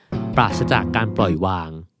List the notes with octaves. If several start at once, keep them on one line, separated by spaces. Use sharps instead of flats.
A2 C3 F#3
F#1 D2 C#3
E2 G#2 B2 F3
F#3 C#4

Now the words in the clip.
ปราศจากการปล่อยวาง